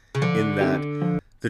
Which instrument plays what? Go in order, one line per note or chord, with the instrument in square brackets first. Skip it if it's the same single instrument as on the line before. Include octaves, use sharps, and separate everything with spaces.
[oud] C#3
[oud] D3 [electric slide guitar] F3
[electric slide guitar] A3 C4 D#4 G4
F3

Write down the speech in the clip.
in that the